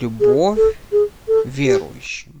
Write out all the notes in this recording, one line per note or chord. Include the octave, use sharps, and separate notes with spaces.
G#4
A4
G#4
A4
G4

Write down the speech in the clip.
любовь верующим,